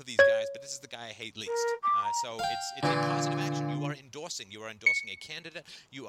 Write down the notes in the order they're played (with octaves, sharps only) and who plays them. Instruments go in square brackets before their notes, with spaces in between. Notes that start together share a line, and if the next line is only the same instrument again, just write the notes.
[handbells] C#5 G#6
[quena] A#4
D6
A#5
[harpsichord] F5 G5
[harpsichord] A#2 E3 [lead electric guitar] D3 F4
[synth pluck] C#7